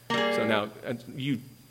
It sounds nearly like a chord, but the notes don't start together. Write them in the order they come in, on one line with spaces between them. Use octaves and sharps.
A#3 G3 G#4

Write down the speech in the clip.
So now, uh, you